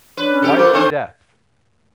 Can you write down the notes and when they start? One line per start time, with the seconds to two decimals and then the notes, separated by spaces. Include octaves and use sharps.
0.17 D4 B4 C#5
0.29 C#4
0.42 G4 A4
0.56 A3 A#3 F4 B4 C5 D6
0.73 C4 D4 D#4 A4 C5 A5